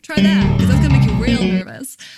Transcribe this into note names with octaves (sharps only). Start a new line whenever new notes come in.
G3
D1
F#2
C#2
C2
A#1
A#3
F#3